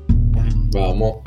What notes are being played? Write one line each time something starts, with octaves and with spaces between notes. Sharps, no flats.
D#1 G#2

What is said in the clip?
un Vamos.